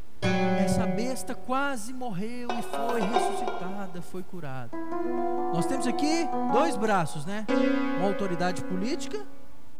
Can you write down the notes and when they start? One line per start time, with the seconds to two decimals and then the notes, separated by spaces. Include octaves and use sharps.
0.23 F#3 G3
2.49 F#4
2.73 C#3
2.89 A3
3.01 A#4 E5
3.13 F4 G4 F#5
3.47 A#4
4.73 E4
4.92 F4
5.04 B3
5.18 F5
5.38 D4
5.57 E4
5.73 F4
5.88 F#5
6.11 G5
6.32 B3
6.49 C#4
7.49 B3 C#4 B4 C5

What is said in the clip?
essa besta quase morreu e foi ressuscitada, foi curada. Nós temos aqui dois braços, né? Uma autoridade política,